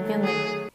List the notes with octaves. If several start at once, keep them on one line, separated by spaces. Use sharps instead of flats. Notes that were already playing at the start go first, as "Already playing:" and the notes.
Already playing: D#3 F#3 A3
G#4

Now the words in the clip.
entiendes?